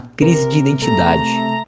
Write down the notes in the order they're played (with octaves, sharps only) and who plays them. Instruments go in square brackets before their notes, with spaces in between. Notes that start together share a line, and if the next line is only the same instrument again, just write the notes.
[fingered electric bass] C3 [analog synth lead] A#4
[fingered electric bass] C3 [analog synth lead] A3 [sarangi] A#5